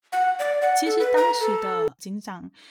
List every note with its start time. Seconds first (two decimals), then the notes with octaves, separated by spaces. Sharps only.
0.12 F#5
0.39 D5
0.62 F#5
0.86 A4
1.00 B4
1.17 A#5
1.40 A4